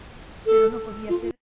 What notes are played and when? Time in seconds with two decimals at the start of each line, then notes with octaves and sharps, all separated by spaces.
0.46 A4
1.09 F4